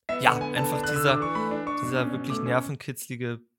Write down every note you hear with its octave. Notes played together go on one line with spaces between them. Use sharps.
B3 E5
D3 F#5
B3 G#5
D3 A5
D4
D3 F#6
E6
D4 D6
E3 C#6
A3 B5
D4
D4 C#6
B2
C#4
B2
A3 D6
C#4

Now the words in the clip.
ja, einfach dieser, dieser wirklich nervenkitzlige